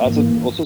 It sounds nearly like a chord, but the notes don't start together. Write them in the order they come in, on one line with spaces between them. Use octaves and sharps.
A#3 G#2 E3